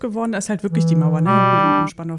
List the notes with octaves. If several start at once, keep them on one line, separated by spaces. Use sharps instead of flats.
E3
B2 G3
D4